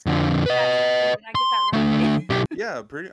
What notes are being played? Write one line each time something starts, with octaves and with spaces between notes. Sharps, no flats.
F2 D3
B4 D#5
C6
D3 A3
B1 G4